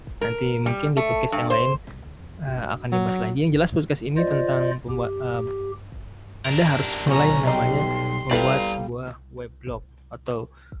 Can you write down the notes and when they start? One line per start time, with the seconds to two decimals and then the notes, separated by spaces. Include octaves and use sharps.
0.21 A#4
0.66 G3
0.97 A3
1.32 G2
1.50 C5
2.92 F#3
4.17 F4 C5 D5 D#5
4.89 G4
6.46 D4 A#4
7.07 B1 F3 C#4 A#5
7.47 G3 D#4 G4 C6
8.31 G3 E4 F4 A4 B4 D5 A#5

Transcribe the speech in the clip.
nanti mungkin di podcast yang lain uh, akan dibahas lagi. Yang jelas podcast ini tentang pembuat uh, Anda harus mulai yang namanya membuat sebuah web blog atau